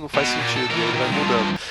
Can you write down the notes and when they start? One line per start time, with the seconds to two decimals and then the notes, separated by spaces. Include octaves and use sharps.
0.15 B2
0.39 A#2
0.56 A4
0.71 E3 A#4
0.92 A#2 D#3
1.12 G2 F3